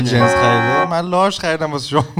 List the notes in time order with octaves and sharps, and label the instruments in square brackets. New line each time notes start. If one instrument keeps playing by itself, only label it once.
[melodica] F#3 C#4 F#4 G5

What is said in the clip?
جنس خریده؟ من لارج خریدم واسه شما